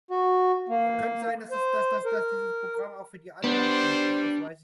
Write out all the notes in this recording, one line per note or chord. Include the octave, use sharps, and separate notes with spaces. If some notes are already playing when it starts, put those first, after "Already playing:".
F#4
A#3
C5
A#4
G3 B3 D4 C5